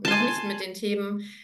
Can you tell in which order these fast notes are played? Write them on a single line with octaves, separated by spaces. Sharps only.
A5 C6 G#5